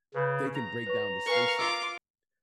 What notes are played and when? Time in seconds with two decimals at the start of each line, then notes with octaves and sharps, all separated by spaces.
0.14 C#3 B4 B5 G6
0.55 A#5
0.86 B4 C#5 C#6
1.26 A#4 B4 F5 G#5 C#6
1.59 F4 D6 E6